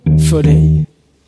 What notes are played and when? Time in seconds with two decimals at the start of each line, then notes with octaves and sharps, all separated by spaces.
0.06 D#2
0.44 D#2